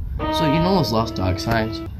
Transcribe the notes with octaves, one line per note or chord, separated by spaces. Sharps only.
D#4
E4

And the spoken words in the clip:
So you know those lost dog signs